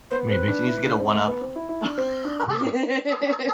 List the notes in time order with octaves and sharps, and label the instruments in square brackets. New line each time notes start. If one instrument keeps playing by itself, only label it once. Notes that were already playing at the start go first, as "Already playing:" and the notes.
[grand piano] B3 [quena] C5
[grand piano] C4 [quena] B4
[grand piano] D4
E4
D4
C4
A3
B3
C4
E4
E4
D4
C4
D4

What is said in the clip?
maybe. She needs to get a one up.